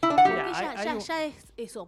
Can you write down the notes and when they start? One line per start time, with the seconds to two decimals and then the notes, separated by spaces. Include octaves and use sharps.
0.03 E4
0.10 D4
0.18 F#5
0.25 G4